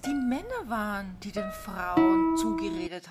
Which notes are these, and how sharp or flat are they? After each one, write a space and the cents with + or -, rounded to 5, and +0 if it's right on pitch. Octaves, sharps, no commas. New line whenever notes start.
F#5 -45
D#5 +40
E4 -20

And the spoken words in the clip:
die Männer waren, die den Frauen zugeredet